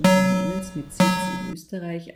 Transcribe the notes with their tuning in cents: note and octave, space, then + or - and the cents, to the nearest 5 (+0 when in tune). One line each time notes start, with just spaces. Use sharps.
F#3 +15
F#3 -5